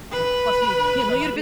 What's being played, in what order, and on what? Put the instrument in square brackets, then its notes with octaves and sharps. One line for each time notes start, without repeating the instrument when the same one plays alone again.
[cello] B4